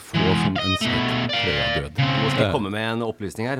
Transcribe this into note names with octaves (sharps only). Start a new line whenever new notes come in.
E3 G#3
D#5 F5
B2 A3
D5 F5
C#3 C4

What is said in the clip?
få som ønsket Freya død. Nå skal jeg komme med en opplysning her.